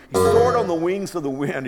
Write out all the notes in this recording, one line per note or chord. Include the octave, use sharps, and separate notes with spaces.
F#2
C#3
E3